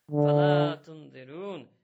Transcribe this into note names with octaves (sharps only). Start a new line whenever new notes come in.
D3